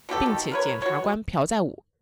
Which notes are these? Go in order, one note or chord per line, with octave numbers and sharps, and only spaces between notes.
B2 B3 G4 A4
D#3
A#4 B4 C#5
F#4 C#5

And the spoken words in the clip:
并且检察官朴在武